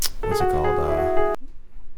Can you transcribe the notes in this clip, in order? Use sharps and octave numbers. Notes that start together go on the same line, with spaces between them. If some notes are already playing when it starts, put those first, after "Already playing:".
A4
G#4
F#4
G#4
F#4
E4
F#4
G#4